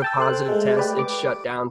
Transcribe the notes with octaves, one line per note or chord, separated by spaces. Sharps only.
G5 A5 E6
A4 C5 F#6
G#3 A3
G4 B4 D5
D6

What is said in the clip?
of positive test, it's shut down